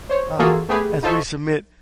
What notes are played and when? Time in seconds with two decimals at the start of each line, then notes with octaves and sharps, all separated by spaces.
0.09 C5 C#5
0.39 E3 A#3 F4 F#4 G#4 A4
0.69 A3 B3 G4 G#4 B4
1.03 D#4 F4 A4 C5 E5 C#6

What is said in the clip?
uh, as we submit